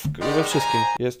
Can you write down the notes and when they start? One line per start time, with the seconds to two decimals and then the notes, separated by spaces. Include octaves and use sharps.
0.21 D#3 G#3 B3 D#4 G4 D5
0.52 C5 G#5 A#5